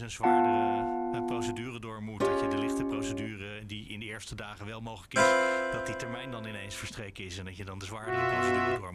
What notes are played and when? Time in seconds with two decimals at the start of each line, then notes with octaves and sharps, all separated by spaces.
0.23 B3 F4 F5 F#5 A5
2.20 C#4 F4 G4 C#5 D#5
5.16 C4 E4 F4 B4 C5
8.05 B2 F4 F#4 E5